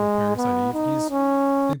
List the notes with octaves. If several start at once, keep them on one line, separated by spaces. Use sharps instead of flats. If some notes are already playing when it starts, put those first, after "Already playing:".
Already playing: G#3
B3
D#4
C#4